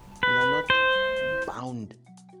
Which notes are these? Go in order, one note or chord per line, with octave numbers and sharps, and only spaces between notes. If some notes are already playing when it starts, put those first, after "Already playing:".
B4
C5